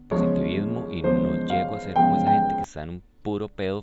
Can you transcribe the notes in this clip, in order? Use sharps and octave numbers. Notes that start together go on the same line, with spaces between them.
E2 C#3 F3 G#3 C#5
E2 C#3 F3 G#3 C5
F5
E2 C#3 F3 G#3 G5
G5